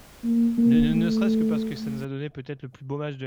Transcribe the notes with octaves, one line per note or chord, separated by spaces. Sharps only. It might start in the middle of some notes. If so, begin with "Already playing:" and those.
A#3
A#3
A3